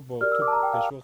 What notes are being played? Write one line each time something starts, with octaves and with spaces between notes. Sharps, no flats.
G4 A#4 D5 F6
E6
D6
A5
A#5
G5
F5